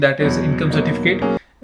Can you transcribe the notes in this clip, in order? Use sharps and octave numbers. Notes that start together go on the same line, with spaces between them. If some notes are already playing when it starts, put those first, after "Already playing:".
E2 B2 F#3
B2 F#3 A#3 D#4
F#3 A#3 C#4 G#4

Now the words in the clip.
that is income certificate